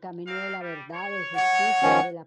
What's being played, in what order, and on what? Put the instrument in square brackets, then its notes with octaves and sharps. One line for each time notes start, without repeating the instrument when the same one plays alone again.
[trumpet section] A#3 C4 F5
G3
C#5
[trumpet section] C#5 [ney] F#5
[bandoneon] D#3 F3 C#4